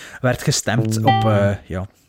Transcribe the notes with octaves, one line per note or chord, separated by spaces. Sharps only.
A2
G4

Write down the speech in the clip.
werd gestemd op... eh, ja,